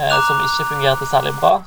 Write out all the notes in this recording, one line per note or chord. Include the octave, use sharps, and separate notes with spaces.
A#5 D6 F#6 F7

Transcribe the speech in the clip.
som ikke fungerte særlig bra.